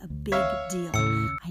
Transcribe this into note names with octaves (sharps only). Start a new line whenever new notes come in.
D2
C#5 E5 F5
D#2 A2 C#3 E6 C#7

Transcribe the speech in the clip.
a big deal? I